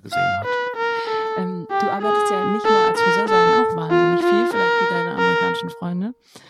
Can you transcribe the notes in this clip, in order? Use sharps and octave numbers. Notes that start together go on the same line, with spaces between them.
F5
B4
A#4
A4
G4
G#4
A4
A#4
A4
F4
F4
A#4
A#4